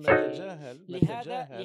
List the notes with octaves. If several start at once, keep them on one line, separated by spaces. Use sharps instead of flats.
D#4 F#4 A4 C5 C#5